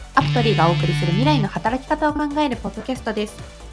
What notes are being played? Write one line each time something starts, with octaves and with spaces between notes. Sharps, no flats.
D#3
D3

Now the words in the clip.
アプトリーがお送りする未来の働き方を考えるポッドキャストです。